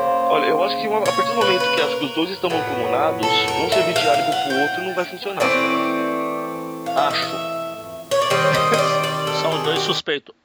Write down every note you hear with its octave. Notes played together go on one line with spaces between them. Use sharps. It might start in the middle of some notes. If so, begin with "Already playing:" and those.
Already playing: C#3 A#3 C5
C#5
B4
B4
A#4
A2 F#3 B3
A4
A#4
E5
F5
F5
F#5
G5
E3 A3 C4 D5
F5
E5
D#5
E5
C#5
D5
D#3 G3 C4 D#5
D#5
D#5
D5
D5
A4
G#4
F#4
G4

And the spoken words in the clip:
Olha, eu acho que uma- a partir do momento que acho que os dois estão mancomunados, um servir de álibi pro outro não vai funcionar. Acho. São dois suspeitos.